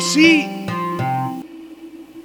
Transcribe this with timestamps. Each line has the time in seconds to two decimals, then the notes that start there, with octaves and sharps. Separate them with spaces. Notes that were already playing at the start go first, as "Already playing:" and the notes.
Already playing: F3
0.23 G3
0.68 F3
0.99 C3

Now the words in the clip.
Sí.